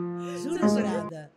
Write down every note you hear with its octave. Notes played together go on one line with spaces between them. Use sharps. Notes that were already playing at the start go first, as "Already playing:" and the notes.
Already playing: F3
G#3